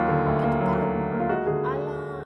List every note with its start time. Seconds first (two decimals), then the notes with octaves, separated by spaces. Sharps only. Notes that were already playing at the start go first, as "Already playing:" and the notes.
Already playing: D#2 F#3 F4
0.09 D3
0.27 D2
0.44 A#3
0.61 F#3
0.78 D3
0.96 D2
1.12 A#3
1.20 F4
1.29 G#3 F#4
1.47 D3 G#4